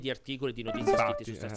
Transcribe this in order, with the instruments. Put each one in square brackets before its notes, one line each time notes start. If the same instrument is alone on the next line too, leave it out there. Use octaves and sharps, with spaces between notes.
[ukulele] E5
D#4
D4
G4
D5